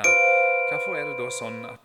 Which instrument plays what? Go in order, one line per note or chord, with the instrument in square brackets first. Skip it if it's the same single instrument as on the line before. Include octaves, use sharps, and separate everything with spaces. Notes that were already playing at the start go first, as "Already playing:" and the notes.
[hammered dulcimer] B4 C5 F5 [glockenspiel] D7